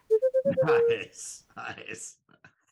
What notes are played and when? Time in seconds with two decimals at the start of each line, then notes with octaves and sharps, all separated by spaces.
0.10 A4
0.22 C5
0.34 C5
0.45 C#5
0.57 C5
0.68 A#4